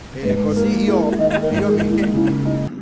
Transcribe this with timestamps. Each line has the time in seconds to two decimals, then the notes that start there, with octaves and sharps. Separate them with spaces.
0.24 G#2 B4
0.56 A#3 A#4
0.87 E4 G#4
1.19 D#3 D#5
1.42 A#4
1.51 G#2
1.66 G#4
1.82 A#3
1.90 E4
2.13 C#3 E4
2.45 D#4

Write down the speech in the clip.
E così io, io mi.